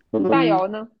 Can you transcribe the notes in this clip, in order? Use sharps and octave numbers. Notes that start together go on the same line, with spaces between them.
A2
G2
F#3
A2
E3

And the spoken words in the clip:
大姚呢？